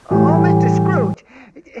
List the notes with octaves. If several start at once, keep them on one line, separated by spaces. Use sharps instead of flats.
A2 E3 G3